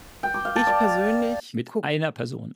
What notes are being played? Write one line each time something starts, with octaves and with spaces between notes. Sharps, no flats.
G5
D6
F5
A5
D5